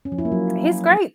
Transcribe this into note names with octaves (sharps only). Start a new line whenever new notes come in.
C#4
F3
E4
A#3
F#3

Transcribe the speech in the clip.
he's great.